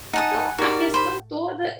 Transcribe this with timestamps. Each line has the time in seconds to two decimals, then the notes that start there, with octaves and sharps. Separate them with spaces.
0.13 D#4 F#5 G#5 A5 D#6 F#6
0.58 D#4 F#4 G4 A#4 D5
0.94 C5 B5